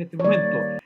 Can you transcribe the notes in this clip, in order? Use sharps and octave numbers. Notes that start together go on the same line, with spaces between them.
C#5
D#3 G3 A#3 D5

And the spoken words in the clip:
este momento.